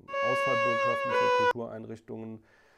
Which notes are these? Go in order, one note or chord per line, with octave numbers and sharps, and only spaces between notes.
C#5
B4